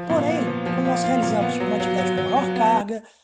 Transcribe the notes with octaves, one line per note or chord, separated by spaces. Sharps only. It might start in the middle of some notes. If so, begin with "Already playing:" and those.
Already playing: F3
A#2
B3
F3
F3
F3
F4
A#2
B3
F#3
F#3
F#3
F#3
F#3
B3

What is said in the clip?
Porém, quando nós realizamos uma atividade com maior carga,